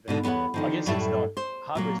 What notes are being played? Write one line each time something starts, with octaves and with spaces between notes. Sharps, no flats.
G#2 B2 D3
E2 B3 C5 C#5 F#5
D3 D#3 F3
F#2 A2 G3 A3 E4 E5
C5
A#2 F#3 A#3